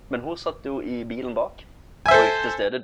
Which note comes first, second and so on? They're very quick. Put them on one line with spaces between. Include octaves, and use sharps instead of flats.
G#5 E5 C5 A4